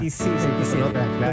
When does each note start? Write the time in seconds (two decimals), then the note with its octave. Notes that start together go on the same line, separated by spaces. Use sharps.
0.19 A2 F#3 A3 D4 E5
0.94 A2 F#3 A3 D4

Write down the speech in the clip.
26, pues son otras, claro.